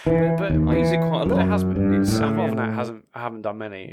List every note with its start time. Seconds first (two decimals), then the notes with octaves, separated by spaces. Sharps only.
0.06 E3
0.50 D#2
0.71 E3
1.26 F#2
1.76 G2
2.08 A2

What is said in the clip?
But but I use it quite a lot. But it has it's, apart from that, hasn't I haven't done many.